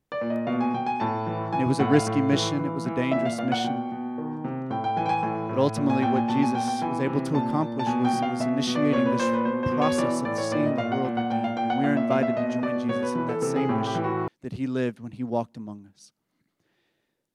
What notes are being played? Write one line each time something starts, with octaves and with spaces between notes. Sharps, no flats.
D5
A#2
D#5
B2 F5
G#5
B2 G5
G#5
A2 A5
E3
E3 G#5
A2 F#5
F5
A2
E3
E3
E3
A#2 E5
F5
A#2 F5
F#5
B2 G5
B2
D#3
C3
A2 G5
G5
E3 G#5
G5
G#5
A2 G#5
A2
A#2
G#5
A#2 G5
G#5
B2 A5
G#5
B2 G5
G5
E3 G#5
C3
A#2 A5
A#2
A5
B2 G#5
G5
B2
F5
B2 E5
B2
D5
A#2 C#5
B4
A#2 C5
B4
B2 C5
C5
B2
C#5
E3 D5
A2 D5
C#5
A#2 D5
D#5
A#2 F5
F#5
A#2
F#5
A#2 G5
F5
A#2 G5
F#5
A#2 F5
E5
B2 F5
E5
B2 D#5
D#5
B2 D5
B2 C#5
B4
E3 B4
A4
C3 A4
G#4
A2 G4
G4
E3
F#4